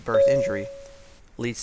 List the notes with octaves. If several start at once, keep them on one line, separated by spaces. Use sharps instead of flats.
C#5